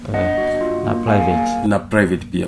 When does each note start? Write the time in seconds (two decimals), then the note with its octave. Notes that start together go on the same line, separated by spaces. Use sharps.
0.14 D4 D#5 F#5
0.37 F#4
0.61 F4
0.85 A#3
1.08 G#4 F5 G#5
1.31 A#3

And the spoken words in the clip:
Eh, na private. Na private pia.